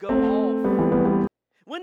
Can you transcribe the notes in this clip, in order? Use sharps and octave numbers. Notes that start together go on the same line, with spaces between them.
A3 C4
G3 B3
E3 G3
G3 B3
G3 B3